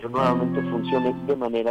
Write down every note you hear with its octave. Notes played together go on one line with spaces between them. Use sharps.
C3 F3 C4 D#5
C#5
A5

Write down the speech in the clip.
nuevamente funcione de manera